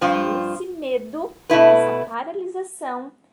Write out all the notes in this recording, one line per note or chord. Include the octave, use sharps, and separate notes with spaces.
G2 F3 C4 F4
B2 A3 E4 B4